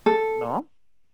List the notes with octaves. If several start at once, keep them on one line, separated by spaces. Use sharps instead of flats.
A4